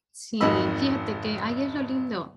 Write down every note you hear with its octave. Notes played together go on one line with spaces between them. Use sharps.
G#1 F2 D#3 D#5 B5 E6